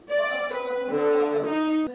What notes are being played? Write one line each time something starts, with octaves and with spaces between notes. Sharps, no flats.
D5
B4
D3
D#4